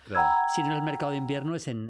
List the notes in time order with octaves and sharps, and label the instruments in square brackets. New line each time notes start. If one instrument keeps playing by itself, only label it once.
[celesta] F#5 G5 A#5 B5 E6 G#6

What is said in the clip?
Claro. Si no en el mercado de invierno es en...